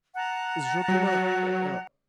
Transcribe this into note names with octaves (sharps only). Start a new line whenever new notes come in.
F#5 A5 A#5
F#3